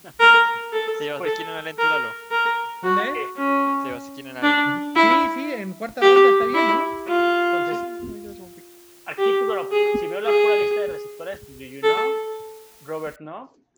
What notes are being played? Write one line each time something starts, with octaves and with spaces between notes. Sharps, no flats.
A#4
A4
A4
A#4
A#4
F#4
C#4
D4
E4
G4
E4
F4
G4
G#4
G#4
A4